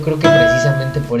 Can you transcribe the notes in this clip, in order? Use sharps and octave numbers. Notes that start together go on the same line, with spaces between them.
E4